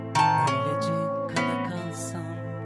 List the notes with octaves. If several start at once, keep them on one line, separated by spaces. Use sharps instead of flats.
D#3 A5
C#4
B3 C#4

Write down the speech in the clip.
Öylece kala kalsam